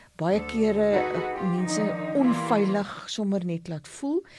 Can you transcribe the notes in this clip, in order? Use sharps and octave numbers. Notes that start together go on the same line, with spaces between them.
D2 A4
D#4 F#4 G#4 A4 B4
F4 G4
D3 D#3 F3 D#4
E3 G3 A#3 E4 F4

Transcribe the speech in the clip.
baie kere uh, mense onveilig sommer net laat voel